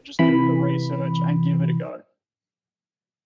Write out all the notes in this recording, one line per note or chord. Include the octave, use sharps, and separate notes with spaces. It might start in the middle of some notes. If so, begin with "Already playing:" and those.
C3 E3 B5